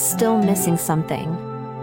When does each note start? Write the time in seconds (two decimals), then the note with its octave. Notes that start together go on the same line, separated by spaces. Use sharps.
0.10 F#3
0.18 F#4 F#5
0.26 A3
0.42 F#3 E4 E5
0.58 B2 G4 G5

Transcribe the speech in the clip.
still missing something.